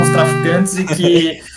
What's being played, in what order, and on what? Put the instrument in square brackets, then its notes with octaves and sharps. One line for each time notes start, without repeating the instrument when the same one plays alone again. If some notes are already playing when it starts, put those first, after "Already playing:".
Already playing: [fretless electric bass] C3 D#3 A#3 D4 [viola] G4